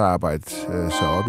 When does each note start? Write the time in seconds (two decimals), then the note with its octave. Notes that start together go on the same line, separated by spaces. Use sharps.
0.49 F3 D4 D#4
0.90 G5 C6